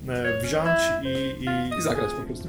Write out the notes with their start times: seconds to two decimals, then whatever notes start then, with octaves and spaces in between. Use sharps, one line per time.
0.24 C#5
0.44 C#4
0.66 E4
1.05 C5
1.47 F4
1.71 D#5
1.95 G#4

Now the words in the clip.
wziąć i, i, I zagrać po prostu.